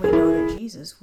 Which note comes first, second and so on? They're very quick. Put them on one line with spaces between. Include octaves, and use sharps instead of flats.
G#4 A#4 E4